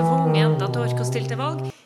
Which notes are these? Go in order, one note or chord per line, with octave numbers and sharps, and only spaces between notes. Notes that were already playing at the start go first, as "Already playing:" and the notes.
Already playing: E3
D#3
C3
B2
C3